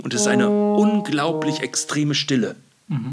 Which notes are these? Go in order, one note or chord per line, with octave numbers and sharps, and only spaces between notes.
G#3
D#3